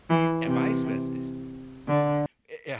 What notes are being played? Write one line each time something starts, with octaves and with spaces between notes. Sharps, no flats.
E3
C3
D3